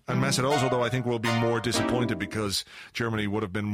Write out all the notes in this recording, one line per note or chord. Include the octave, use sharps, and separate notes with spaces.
E3 G3
D#5 F5 F#5 C#6
D5 F5 F#5 A#5 C6 D#6
A#3 C#4 D#4 E4 G4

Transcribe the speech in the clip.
And Mesut Ozil, though, I think will be more disappointed because Germany would have been